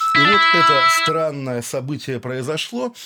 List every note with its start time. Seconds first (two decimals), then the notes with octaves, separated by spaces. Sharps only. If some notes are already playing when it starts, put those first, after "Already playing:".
Already playing: E6
0.16 E4
0.25 D4
0.32 E4